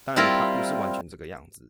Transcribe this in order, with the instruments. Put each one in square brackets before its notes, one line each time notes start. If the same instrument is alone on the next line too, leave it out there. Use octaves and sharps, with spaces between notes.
[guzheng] G3 C4 E4 F4 A#4